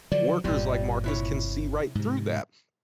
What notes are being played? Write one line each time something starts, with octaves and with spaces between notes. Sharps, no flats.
D3 F3 F#3 D5
G1 C2 A#2 G3 C4 C6
C3 E4 C#5
G#2 C3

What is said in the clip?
workers like marcus can see right through that.